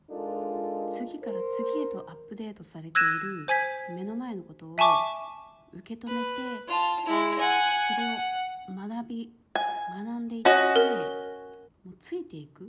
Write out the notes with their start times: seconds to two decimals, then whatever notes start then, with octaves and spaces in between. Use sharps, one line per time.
0.11 G#3 D4 D#4 F4 A4 A#4
1.24 A#4 C5
2.95 E6 F#6 G#6 A#6 D#7 E7
3.48 C5 G#5 G#6 B6
4.78 E5 G#5 A5 C#6 D6
6.07 B4
6.67 F4 A5
7.06 G#3 E4
7.39 F#5 G#5
7.98 F#5
9.55 G#5
10.45 C#4 F#4 D#5
10.76 A#4